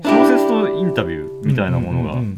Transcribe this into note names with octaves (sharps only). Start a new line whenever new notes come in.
D4 E4 G4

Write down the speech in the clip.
小説とインタビューみたいなものが、